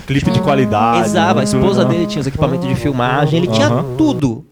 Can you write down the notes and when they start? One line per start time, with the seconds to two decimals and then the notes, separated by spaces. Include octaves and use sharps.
0.24 F#3
0.44 F#3
0.50 G#3
0.78 A#3
1.04 G#3
2.37 D#3
2.50 F3
2.64 F#3
2.77 A#2
3.04 C#3
3.17 D#3
3.31 B2
3.39 C#3
3.45 B2
3.52 C#3
3.60 B2
3.67 C#3
3.74 B2
3.80 C#3
3.88 B2
3.96 C#3
4.02 B2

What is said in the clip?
Clipe de qualidade. Exato, a muito, esposa né? dele tinha os equipamentos de filmagem, ele tinha Aham. tudo.